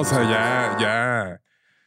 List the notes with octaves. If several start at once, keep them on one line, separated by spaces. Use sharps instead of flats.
A#2 F3 G3 A3 A#3 F#4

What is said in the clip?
O sea, ya, ya.